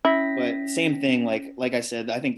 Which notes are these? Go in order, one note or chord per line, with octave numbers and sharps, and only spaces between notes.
C#4 E4 A#6 B6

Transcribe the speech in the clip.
But same thing, like like I said, I think